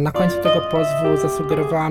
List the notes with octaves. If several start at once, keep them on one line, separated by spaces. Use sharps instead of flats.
F4 D5
D#5
E5
G4
G#4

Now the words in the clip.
na końcu tego pozwu zasugerowała